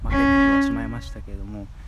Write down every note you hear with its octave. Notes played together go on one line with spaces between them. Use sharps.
C#4